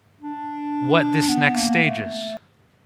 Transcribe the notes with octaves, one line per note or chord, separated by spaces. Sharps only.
D4
B3
A#3
A3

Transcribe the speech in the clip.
what this next stage is.